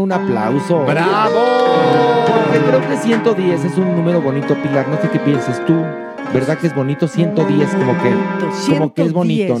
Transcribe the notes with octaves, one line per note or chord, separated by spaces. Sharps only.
G3
F3
F3
D#3
C#3
D#3
F3
D#3
C#3
D#3
C#3
G#3
A#3
C#4
C4
G#3
A#3
F4
C#4
C4
G#3
G3
F3
F3
G3
F3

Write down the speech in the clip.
Un aplauso. ¡Bravo! Porque creo que 110 es un número bonito, Pilar. No sé qué pienses tú. ¿Verdad que es bonito? 110, como que, bonito, como que es bonito, 110.